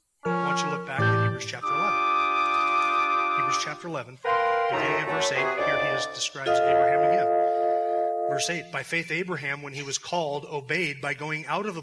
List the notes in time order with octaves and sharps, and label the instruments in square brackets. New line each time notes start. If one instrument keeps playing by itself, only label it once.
[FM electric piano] F3 A#4 F6 [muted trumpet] C#4
[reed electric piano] A2 G6 [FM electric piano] E3 G4 A5 [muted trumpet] D5
[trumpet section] D4 F4 G4 D6 D#6
[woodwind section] A#4 B4 F5 G5 C6
F#2 A2 D#3 A3 A#5
F#2 A3
C3 B3 F#4 G#4
D2 C#3 D#4 D5
[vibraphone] F4 A4 D#5 F5 D#6